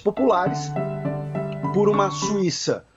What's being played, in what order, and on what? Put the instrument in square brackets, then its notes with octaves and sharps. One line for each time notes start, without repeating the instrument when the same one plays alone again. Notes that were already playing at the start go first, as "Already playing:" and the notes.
[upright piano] D4 E5
D3 F#5
G3 E5
D3 D5
G3 E5
D3 B5
D4 C#6
G3 B5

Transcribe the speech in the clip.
populares, por uma Suíça